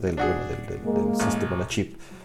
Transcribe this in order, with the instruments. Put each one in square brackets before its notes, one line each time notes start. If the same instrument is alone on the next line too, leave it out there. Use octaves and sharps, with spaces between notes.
[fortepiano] D4 F#4 G#4
[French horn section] G#3 A#3
[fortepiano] A1